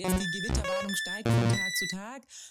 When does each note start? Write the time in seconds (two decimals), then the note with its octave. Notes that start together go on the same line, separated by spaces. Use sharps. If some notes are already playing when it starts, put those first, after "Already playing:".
0.04 F#3
0.20 A6
0.48 C2
0.64 C#5
0.89 A6
1.25 A#2
1.53 B6